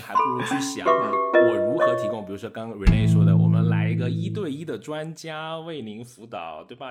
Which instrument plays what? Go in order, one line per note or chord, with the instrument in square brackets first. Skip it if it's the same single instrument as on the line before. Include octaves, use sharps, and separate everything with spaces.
[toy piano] A4 B5 C6
C#4
F#4 G4 B4 E5 C#6 D6
G4
F4 A#4 B4 D#5
C#5 D#5 C#6
[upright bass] A2 E3